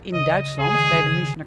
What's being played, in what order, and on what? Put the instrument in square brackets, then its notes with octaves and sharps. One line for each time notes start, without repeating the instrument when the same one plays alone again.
[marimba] C#3 [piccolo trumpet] D#5
[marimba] C#3 [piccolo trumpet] G#4
[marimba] D#3
D#3
C#3